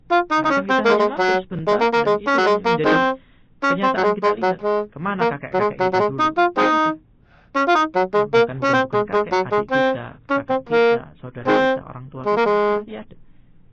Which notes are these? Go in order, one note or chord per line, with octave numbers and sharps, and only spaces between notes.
F4
D#4
D#4
C#4
C4
A#3
G#3
G#3
F#3
G#3
A#3
A#3
G#3
C#4
F#3
G#3
A#3
D#3 G#3 C4
C#4
C4
F#3
G#3
G#3
F#3
G#3
A#3
F#3
G#3
F#3
F#3
G#3
D#4
F4
G#3 C4 D#4
C#4
F4
D#4
F#3
G#3
A#3
C#4
C4
G#3
G#3
F#3
G#3
C4
C#4
C4
A#3
D#3 G#3 C4
G#3
A#3
G#3